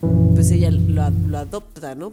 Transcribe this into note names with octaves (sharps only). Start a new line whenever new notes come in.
A#1 F#2 E3